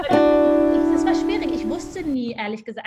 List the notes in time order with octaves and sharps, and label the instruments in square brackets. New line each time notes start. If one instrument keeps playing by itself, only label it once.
[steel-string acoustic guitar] D4 F#4 [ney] E4